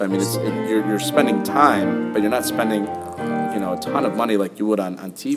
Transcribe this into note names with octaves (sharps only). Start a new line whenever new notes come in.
A#2 A#4
C5
A3 C4
A4
C3 D#4
D4
G3 A#3
D#4
G2 D#4
D4
F3 A#3 D#4
F2 D#4
D#4
D#3 A3 C4
F2
D#3 G3 A#3
D#2
D#3 G3 C4